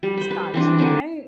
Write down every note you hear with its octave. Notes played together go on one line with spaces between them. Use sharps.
G3
C5 B5
B4
E3 C4 D4
D3 D#3 C4 D4